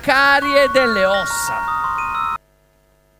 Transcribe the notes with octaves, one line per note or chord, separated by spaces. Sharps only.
F#6
F#6
C#6
F6
A#6
A#5
A#5
D#6
C6
D#7
E6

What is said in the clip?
carie delle ossa.